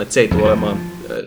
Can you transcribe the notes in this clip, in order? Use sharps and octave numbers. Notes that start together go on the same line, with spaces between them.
F2
C3
F3